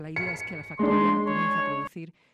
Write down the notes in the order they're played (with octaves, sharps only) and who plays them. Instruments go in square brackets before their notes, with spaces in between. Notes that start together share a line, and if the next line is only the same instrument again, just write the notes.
[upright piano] C#7
[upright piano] G#3 D4 [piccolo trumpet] C6
[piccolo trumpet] C#5